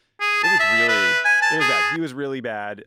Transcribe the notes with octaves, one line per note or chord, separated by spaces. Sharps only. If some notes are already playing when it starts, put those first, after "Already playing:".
G#4
A5
E5
B4
G#5
A5
G#4